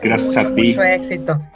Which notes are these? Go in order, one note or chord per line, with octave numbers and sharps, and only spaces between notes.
A#3
C4